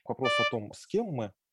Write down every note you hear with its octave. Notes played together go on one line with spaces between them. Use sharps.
D5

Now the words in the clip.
Вопрос о том, с кем мы,